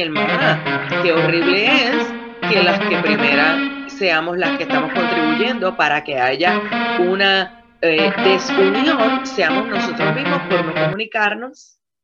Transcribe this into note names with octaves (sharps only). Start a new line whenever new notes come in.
G#3
F3
D#3
C#3
F3
D#3
C#4
C4
A#3
F3
G3
G3
G#3
F3
G#3
A#3
C#4
C#4
C4
A#3
G#3
A#3
G3
A#3
C4
C#4
C4
C#4
C4
C#4
C4
C4
A#3
D#3
F3
F3
D#3